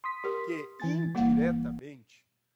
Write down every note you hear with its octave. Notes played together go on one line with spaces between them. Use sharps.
C6 D#6 B6
G4 A#4
E3 G#5 A6
G1 E3 G3 A#3 F#5